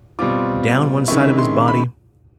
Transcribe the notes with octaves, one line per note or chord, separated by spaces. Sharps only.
B2 G3 C4 F4 D6
C3 D#3 G#3 C#4 E4 C#6
C6
B5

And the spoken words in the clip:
Down one side of his body,